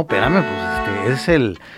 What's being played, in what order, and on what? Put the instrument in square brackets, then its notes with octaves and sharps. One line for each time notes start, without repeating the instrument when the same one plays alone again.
[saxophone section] A3 F#4